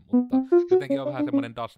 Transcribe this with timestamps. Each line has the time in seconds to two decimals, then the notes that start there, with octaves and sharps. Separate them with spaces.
0.13 B3
0.32 C4
0.52 F4
0.71 F#4
0.90 C#4
1.05 D4
1.18 D4
1.33 C#4